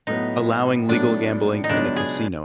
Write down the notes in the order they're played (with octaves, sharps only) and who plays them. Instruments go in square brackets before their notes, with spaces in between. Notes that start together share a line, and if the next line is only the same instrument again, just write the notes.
[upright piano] A2 F#3 B3 [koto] D#4
[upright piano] A2 F#3 B3 [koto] D4
[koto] D#4
[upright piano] C#2 B2 F#3 B3 [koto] D4
[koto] G#4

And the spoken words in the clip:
allowing legal gambling in a casino.